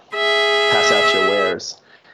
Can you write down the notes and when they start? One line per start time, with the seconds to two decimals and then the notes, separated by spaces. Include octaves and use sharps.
0.16 G#4 E5